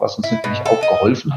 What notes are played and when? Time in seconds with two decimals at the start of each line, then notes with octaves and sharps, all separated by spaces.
0.23 E4
0.44 B2
0.66 A4
0.83 D#5